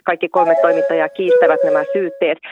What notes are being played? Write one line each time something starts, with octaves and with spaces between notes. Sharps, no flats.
G#5
E5
C#5
C#5
B4
C#5
C#5